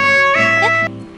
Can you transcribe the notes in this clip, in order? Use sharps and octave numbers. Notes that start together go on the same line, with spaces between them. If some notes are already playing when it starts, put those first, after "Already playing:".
Already playing: C#5
E5